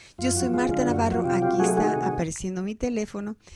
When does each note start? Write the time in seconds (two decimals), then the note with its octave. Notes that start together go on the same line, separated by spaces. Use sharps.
0.18 F#2 F4
0.36 F3 F#4
0.54 G#3 F4
0.71 D3 F4
0.89 F#2 F#4
1.07 F3 F#4
1.24 C3 F4 G4
1.42 F#3 F4 G4
1.59 A3 F#4 G#4
1.77 D#3 F#4 G#4
1.96 C3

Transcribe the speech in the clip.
Yo soy Marta Navarro, aquí está apareciendo mi teléfono